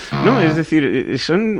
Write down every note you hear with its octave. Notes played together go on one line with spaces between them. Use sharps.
C#2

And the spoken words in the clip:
¿No? Es decir, eh, son...